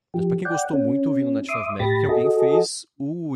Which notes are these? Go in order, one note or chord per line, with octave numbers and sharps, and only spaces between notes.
F3 G4
D5 F#5 G5
C#4
E5 C6 D6 D#6
A2 G4 B5 A6 A#6
F#4 G#4 A4 D#5